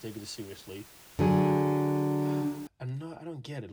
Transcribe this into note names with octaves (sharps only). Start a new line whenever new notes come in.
D3 F#3 G#4